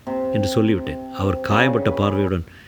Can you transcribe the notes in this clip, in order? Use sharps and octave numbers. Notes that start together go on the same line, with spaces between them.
C3
C#3
B4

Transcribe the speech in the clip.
என்று சொல்லிவிட்டேன். அவர் காயம்பட்ட பார்வையுடன்